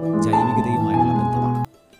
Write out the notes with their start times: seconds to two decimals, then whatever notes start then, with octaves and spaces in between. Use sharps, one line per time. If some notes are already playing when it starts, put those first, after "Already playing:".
Already playing: E3 D5
0.13 G#3
0.33 A2 A5
0.53 A2
0.74 E3
0.94 B2 G#5
1.14 G#3
1.33 B2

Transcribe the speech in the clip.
ജൈവികതയുമായുള്ള ബന്ധമാണ്.